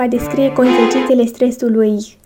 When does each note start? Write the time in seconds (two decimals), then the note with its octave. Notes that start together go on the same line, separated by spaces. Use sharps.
0.14 D3
0.62 B3 C4 F4 G#4 A4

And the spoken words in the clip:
a descrie consecințele stresului